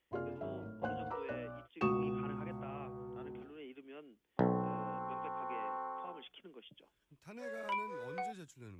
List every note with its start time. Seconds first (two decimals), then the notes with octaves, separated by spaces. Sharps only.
0.11 F#1 C3 F4 G#4 D5 F6
0.41 G#1 F#3 E5
0.63 A2
0.81 A1 D#2 C5 F#5 F#6
1.10 A#4 B4 A#5 B5 D6 E6
1.29 B1 D5 F#6
1.81 C#2 B2 F#4 C#6 D#6 E7
4.39 B1 C4 F#4 A4
7.40 C#5
7.69 B5 D7
7.87 B4
8.18 F#5